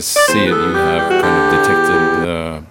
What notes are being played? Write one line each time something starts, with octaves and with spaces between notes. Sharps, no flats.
D5
E2 C5
B4
B3 A4
G3 G4
E2 G4
F#4
D3 G4
E2
E2
E2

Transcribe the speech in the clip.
see it, you have kind of detected uh,